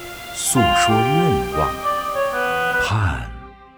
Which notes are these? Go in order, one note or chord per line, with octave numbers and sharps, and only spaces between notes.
F4
G4
D#5
D5
C#5
B3
B4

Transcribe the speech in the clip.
诉说愿望。盼，